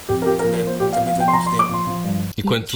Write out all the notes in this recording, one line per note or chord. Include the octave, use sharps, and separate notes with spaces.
F2 G4
A#4
F3 G4
A#4
F3
A#4
F3 C5
A#2 G4
F5
F3
F5
F3 G5
C6
F3 A#5
C6
A#2
D6
F3 C6
F3
G2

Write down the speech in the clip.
Também, é muito, também vem muito dele. E quanto...